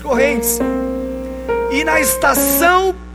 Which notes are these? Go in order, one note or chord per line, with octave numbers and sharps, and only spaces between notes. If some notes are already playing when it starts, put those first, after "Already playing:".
A#3
C4
A#4
C5
C#4